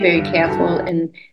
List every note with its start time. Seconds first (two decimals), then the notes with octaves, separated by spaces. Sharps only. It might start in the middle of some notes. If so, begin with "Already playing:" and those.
Already playing: E4 G4
0.16 G2 D3
0.45 C2 C3 E3 F#4 A4